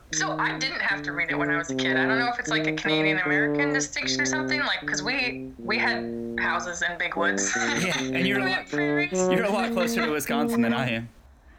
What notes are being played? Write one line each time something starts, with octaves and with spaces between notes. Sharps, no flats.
D#3
D3
D3
C3
D#3
D#3
D3
C3
D3
C3
A#2
G2
A#2
C3
D3
F#3
A#3
A#3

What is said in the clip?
so I didn't have to read it when I was a kid. I don't know if it's like a Canadian American distinction or something, like because we we had houses in big woods. Yeah, and you're a lot- prairies. You're a lot closer to Wisconsin than I am.